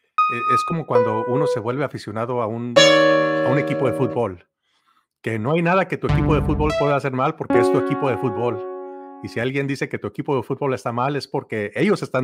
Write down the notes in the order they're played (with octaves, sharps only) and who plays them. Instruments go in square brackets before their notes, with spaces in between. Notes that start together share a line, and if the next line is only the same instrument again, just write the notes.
[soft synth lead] D#6
B4
[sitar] D#2 C#5 D5
[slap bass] G1 C2 [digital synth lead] D3
[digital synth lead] E5
[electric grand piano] C#4 F#4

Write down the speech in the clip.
e, es como cuando uno se vuelve aficionado a un, a un equipo de fútbol, que no hay nada que tu equipo de fútbol pueda hacer mal porque es tu equipo de fútbol. Y si alguien dice que tu equipo de fútbol está mal es porque ellos están